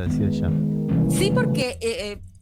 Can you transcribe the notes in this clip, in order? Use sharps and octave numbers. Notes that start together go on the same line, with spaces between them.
D#3 G#3 B3
D#3 G#3
C3 E3 G3 A#3 C#4
C#3 F#3 A3